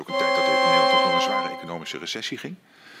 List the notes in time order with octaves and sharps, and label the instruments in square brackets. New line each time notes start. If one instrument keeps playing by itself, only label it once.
[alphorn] C4 [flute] C#5 [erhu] C6